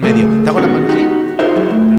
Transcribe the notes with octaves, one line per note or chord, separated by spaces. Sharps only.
C#2 F#3 A3 A#3 G#4
A#2 D#3 G#3 B3 C#4 F#4
D#4 F#4 G4
D#4 F4 G#4 A#4 C5 E5
F#3 E4 F#4
A3